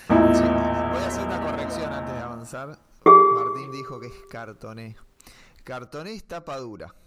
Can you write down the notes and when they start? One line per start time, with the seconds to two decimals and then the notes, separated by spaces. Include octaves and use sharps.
0.09 A1 E2 A#2 D#4 E4
3.06 G4 G#4